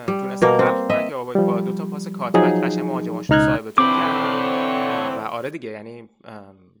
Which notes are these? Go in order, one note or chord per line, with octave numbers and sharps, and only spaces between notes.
G3
B2 A#3 A#4
C4
D#5 E5
F3 G3
F3 F#3 D#4 G#4
C#2 B2 D#4 F6 F#6 G#6
D3 E3 C4 C#5 B5 D6